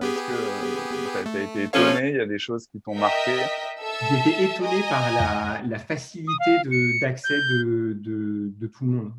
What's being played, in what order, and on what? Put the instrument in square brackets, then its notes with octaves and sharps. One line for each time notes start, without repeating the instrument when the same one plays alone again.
[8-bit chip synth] B3 G4 G#4
A3
[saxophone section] C3 F3 C#4 [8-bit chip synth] A4 C#5 F5
[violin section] A#4 D#5 E5 G5 B6
A4 E5 A5 E6
D#5 G#5 A#5
[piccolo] D#6
F5
C#7
G6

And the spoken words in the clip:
Est-ce que euh, tu as, été étonné? Il y a des choses qui t'ont marqué? J'ai été étonné par la, facilité d'accès de, de, tout le monde.